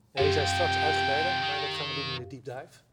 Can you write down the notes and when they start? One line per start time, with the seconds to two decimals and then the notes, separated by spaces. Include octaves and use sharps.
0.18 F#2 C3 F3 G4 F5 G5
1.42 D#3